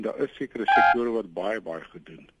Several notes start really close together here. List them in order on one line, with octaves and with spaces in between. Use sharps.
G5 G#5 F5